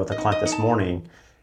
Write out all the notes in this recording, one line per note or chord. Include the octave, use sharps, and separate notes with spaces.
D#5
D#4
D#5
D#4
A5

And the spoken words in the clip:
with a client this morning